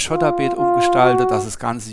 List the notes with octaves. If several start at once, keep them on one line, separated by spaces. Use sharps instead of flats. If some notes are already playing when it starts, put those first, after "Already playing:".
F4
F4
F#4